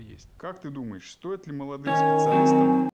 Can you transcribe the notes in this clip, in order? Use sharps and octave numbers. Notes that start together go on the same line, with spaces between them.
D#3 C#4 C#5 G#5
F#3 C4